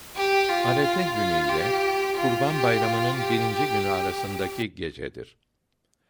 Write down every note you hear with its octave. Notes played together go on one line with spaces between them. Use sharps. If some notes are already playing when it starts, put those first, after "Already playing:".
G4
F4
F4
F4
G4
F4
G4
F4
G4